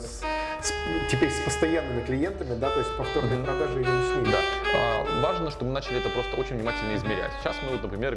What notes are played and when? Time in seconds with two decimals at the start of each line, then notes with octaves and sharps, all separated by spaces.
0.22 D#4
0.62 G#4
2.63 A4
3.03 G4
3.44 F#4
3.83 F#4
4.24 G4
4.64 G#4
5.05 A4
5.85 G4
6.66 D4
7.05 C#4
7.45 D4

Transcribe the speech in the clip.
с, с, теперь с постоянными клиентами, да, то есть повторные угу. продажи именно с ними. Да. А, важно, чтобы мы начали это просто очень внимательно измерять. Сейчас мы, вот, например,